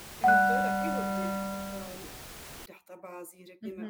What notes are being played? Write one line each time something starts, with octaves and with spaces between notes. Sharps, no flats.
G3 F#5 F#6